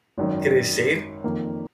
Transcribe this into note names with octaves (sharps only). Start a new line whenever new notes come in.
G#1 F#2 D#3
F2 D#3 A#3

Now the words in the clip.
crecer,